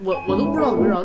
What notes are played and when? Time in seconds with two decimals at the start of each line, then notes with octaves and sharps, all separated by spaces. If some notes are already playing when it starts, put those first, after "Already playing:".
0.12 G5 G#5 C#6 D#7
0.27 G#1 D3 B5
0.43 C#4 E4 B4
0.58 B3 A4 G5 B5 C#7
0.76 A2 A#3 B3 D#4 F4 G4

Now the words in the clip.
我我都不知道怎么着。